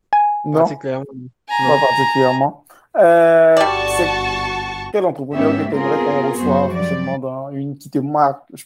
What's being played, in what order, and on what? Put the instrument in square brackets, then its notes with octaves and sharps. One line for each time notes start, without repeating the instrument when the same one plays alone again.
[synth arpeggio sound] G#5
[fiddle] G#5 A#5
[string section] G1 F#4 C#6 [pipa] G3 D5 [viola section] A5
[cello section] G#2 B3 C#4 G4 C#5 E5
B3 C4 F4 G#4 A#4
F#2 B3 F#4 C5
F3 G3 D5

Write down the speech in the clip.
Non? Particulièrement. Non. Pas particulièrement. C'est quel entrepreneur que tu aimerais qu'on reçoive prochainement dans une qui te marque, je sais